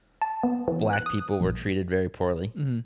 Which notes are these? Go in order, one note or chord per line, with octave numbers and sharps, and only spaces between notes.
A5
B3
E3
F#6
D#6
A#1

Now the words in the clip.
black people were treated very poorly Mm-hmm.